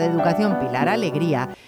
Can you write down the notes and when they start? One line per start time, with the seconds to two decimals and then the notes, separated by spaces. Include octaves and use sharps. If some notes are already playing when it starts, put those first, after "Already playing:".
Already playing: B2 G3 F#5 A5
0.18 D4 E5 G5
0.51 B3
0.81 B2
1.13 G3